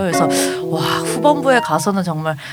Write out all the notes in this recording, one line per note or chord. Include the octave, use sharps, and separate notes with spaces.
C#4 F#4 B4 D#5 F5
E3
A4 A#4
D#5 A#5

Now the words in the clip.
그래서 와 후반부에 가서는 정말